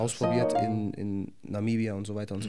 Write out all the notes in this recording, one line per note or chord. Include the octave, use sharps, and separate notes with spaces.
F3 D#5
A#3 D#4 C#5
A#2 F5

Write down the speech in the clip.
ausprobiert in, in Namibia und so weiter und mhm.